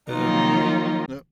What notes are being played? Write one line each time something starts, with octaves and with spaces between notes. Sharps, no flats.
D#3 F3 F#3 A#3 D#4 F4